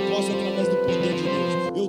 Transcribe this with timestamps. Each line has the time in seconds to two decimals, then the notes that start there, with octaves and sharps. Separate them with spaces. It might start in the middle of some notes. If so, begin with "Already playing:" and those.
Already playing: G3 G4
0.55 B4
0.88 F3
1.01 G3
1.13 F3
1.23 G3 C5
1.37 F3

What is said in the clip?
posso através do poder de Deus. Eu